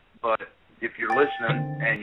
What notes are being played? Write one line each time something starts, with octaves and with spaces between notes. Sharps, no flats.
G5 A6
D3 D#3 C4